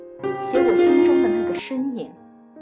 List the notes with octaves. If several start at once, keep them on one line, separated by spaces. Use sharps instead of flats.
G4
F4
F4
D#4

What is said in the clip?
写我心中的那个身影。